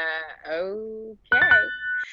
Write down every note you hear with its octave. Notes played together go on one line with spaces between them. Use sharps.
F#6
A6
F#6